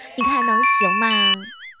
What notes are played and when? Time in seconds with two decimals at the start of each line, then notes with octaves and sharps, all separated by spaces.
0.21 C#6
0.42 A6
0.64 D7
0.81 E7
1.11 F#7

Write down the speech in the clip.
你看能行吗？